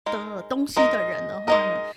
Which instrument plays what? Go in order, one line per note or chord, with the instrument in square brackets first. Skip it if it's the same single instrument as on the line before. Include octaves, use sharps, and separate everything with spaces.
[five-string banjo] G#3 D#4 A#4
[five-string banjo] G#3 D#4 A#4 [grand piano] D#5
[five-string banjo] G#3 D#4 A#4 [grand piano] D#5